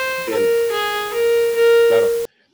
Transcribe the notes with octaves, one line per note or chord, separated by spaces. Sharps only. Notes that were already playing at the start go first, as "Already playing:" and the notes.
Already playing: C5
A#4
G#4
A#4
A#4